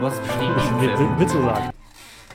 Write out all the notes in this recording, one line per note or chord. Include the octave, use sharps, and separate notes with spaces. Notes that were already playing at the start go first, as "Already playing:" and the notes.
Already playing: C4 B4
A2 C5
B2 D5
B4
G3 C5
D5
B2 A4
B4
B3
A4
E2
A4
D3
C5
B2 G5
F#5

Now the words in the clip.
Du hast es beschrieben. Ich will, will, willst du sagen?